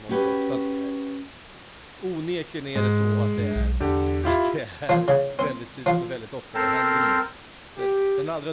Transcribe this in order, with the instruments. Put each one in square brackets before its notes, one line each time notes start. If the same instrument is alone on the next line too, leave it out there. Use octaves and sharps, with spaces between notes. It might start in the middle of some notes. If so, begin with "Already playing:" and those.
[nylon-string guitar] C#4 F#4 G4 B4
[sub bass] G#2 [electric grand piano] G#3
[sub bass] G2
B1
[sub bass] E2 [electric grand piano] D3 G4
[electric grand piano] E4 F4 G4
[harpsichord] F3
C#3
C4
F3
[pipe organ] C4 A4 A#4 C5
[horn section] G4